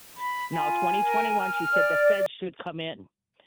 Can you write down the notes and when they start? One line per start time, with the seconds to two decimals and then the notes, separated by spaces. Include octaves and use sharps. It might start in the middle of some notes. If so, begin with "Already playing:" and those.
0.19 B5
0.54 F4 G#5
1.04 A#4
1.40 F6
1.74 D5